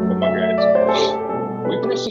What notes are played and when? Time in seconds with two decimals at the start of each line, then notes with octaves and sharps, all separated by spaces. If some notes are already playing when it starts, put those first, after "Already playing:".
Already playing: F#2 F#3 A3
0.22 E5
0.58 D5
0.75 C5
0.88 A4
0.94 G4
1.29 B2 G3 A4
1.65 B4
1.83 G4